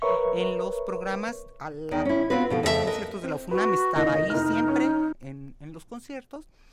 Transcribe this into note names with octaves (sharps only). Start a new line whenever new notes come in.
A#4 B4 C#5 E5 C#6
E2 D#3
C#4 E4
B3 C4 F4 F#4 B4
B2 F3 A4
F2 C#3 A3 E4 E5 A5
A#4 B4 D#5
C4
F#4 B4
F1 D#3 D#5
F1 D#4 F6
C#4